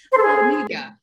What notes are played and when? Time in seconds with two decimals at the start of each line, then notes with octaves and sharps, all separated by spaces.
0.12 C5
0.17 A4
0.23 G#4